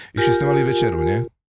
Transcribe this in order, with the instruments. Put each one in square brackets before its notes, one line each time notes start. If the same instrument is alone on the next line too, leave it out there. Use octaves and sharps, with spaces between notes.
[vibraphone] F4 G4 A#4 G#5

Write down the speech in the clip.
Ešte ste mali večeru, nie?